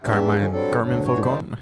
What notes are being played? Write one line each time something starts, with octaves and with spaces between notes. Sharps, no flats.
E2 E3 G3 D4 G4 E5
D3 D#3 F3 C#4
F#3 G3 C4 D4 A4
D2 F#3 D4
E3 D4 F#4 C#5
A#2 C#3 D#4 C5 D5